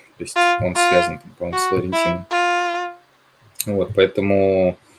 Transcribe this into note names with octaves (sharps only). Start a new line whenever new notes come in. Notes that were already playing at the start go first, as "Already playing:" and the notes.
F4
F4
F#4
E4
F4